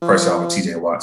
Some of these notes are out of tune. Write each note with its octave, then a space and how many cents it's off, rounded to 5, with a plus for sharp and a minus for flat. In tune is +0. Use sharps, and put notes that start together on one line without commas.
F3 -35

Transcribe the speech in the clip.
pressure off of TJ Watt,